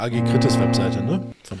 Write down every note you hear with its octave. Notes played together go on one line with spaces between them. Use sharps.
A#2 C4